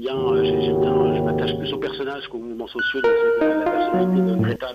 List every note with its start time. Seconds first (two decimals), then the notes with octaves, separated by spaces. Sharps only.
0.14 G#1 D#2 C#3 F#4 G4
2.79 F#6
3.04 A#4
3.41 D#4
3.66 F4
3.94 F#3
4.39 A2